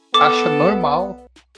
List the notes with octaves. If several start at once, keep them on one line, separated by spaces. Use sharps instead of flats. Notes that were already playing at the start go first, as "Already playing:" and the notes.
B3 A4 D6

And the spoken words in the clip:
acha normal